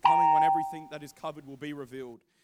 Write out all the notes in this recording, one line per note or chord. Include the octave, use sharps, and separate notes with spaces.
G5 A#5